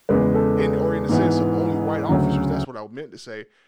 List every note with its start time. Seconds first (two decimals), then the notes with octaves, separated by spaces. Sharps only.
0.09 E2 C#3 G#3 B4
0.35 A4
0.59 G#4
1.09 G#2 E3 B3
2.09 D2 C#3 F#3